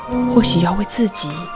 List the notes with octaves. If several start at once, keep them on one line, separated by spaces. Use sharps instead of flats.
F2 C#3 B3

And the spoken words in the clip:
或许要为自己